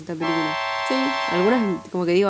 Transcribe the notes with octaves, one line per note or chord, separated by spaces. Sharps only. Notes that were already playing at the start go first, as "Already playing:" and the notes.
C#5 E5 G5 A5 A#5 C6